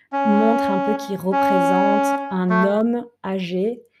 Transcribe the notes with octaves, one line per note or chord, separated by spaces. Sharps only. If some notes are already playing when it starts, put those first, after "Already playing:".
C#4
C#4
A3